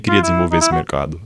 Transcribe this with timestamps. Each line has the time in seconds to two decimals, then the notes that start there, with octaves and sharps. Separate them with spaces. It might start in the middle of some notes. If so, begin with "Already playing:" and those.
0.08 F4
0.23 E4
0.52 D#4
0.61 E4
0.72 F#4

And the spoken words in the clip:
queria desenvolver esse mercado.